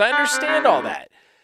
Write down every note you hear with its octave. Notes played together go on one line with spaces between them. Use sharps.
D4
C4
C#3
G#2
D2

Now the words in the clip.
I understand all that.